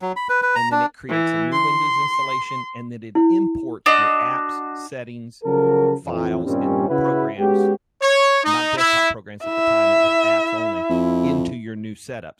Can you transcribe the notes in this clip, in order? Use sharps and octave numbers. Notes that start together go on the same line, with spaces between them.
F#3
B5
B4
B4
A#5
D4
E3
C6
E4
D4 F#4 D#5
C#3 F3 F#3 A4 A#4
F2 E3
G2 A#2 D#3 G3 C4 C#4
C#3 E4 F#4 B4
G#3 B3 C#4 F#4 G4
C#5
D#4
E4
E4 E5
F2